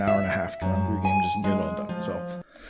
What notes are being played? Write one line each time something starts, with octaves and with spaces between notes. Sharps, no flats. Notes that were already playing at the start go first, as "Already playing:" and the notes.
E5
F#2
G#5
G#3
F3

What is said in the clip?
hour and a half to run through the game, just get it all done. So